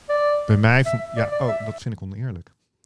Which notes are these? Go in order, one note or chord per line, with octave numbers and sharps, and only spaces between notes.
D5
E5
D5
D5
E5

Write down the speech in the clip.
bij mij van, ja, oh, dat vind ik oneerlijk.